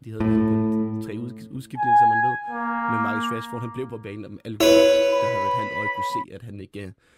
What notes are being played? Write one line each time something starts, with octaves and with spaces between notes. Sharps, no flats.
A2
G#5
A#3
E4 B4 C#5
B5